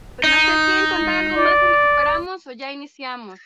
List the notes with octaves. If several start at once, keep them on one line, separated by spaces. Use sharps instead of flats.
D#4
D5